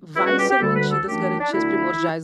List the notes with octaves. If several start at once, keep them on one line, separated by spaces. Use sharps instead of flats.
C#2 B2 G3 C#4 E4
F#4
G4
G4
D2 D3 G3 A4
B4
A4
F#2 E3 A3 D4 G4
D4
D2 D3 A3 D4 E4